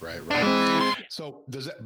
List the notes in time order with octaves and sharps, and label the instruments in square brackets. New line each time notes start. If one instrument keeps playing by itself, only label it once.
[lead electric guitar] B2 D4
[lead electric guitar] E3 [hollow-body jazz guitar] G#3 C4
[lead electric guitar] G#2 C6